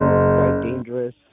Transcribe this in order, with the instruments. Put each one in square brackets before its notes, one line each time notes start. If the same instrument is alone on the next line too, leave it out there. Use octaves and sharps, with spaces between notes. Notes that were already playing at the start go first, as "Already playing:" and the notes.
Already playing: [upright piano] F#1